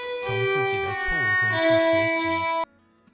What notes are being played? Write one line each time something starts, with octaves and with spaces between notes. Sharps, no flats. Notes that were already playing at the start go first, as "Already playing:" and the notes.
Already playing: B4
G4
F#4
E4
E4